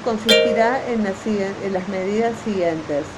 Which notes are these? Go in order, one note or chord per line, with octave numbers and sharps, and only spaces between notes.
A#4 C5 D#5 D7 F7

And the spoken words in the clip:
consistirá en las, medidas siguientes.